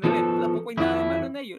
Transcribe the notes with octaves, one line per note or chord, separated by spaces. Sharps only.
F3 B3 A4
F2 E4